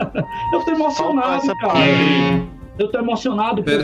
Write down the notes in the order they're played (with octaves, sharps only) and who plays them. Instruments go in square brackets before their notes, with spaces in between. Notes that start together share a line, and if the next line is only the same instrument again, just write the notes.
[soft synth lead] A#5
[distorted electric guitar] C#3 [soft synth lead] F3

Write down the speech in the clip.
eu tô emocionado, essa cara. parte aí. Eu tô emocionado Pera.